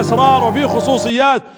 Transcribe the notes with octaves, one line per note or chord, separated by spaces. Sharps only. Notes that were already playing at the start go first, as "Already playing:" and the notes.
Already playing: G2 D3 F3 B3 D#4 F4 G4
F5
G5
G#5
D#5
D5
D#5